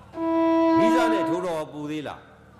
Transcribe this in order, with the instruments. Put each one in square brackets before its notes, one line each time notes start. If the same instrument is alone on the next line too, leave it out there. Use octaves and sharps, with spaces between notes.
[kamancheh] E4